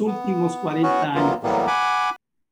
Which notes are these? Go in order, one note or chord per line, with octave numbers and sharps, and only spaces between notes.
B3
B3 C#4 F#4
F2 E3 F#3 A#3 B3 F4
A2 E3 F#3 G3 A#3 B3
F#5 G#5 B5 D6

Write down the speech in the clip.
últimos 40 años.